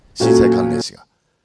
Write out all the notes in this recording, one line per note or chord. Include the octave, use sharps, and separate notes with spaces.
A#2 F#3 A3 C#4 F#4